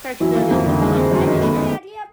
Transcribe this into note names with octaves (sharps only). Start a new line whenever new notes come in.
E3 F#3
D#3 A#3
F2 E3
D3
G#3
C4
F#2 F#3
D#3 G#3
A3 B3
G#3 D#4